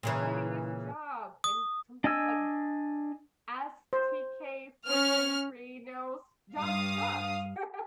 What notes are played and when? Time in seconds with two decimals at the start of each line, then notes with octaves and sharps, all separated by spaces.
0.03 A#2 C#3 E3
1.44 D#6
2.04 D4 D#5 G#5 E6
3.93 C5
4.87 C#4 F6
6.57 G2 F5 D#6